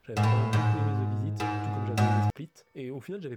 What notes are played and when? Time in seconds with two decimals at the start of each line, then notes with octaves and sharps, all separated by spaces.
0.17 G#2
0.23 A2
0.53 G#2
1.40 G#2
1.98 G#2